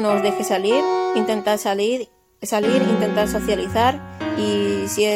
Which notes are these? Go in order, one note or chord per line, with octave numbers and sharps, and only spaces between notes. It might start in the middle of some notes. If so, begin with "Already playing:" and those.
F#4 G4 E5
F#4 A#4
F#3 G#3 C4 C#4 B4
A#1 B3 G#6
F#2
A2 D#4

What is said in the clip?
no os deje salir, intentad salir, salir, intentad socializar y si,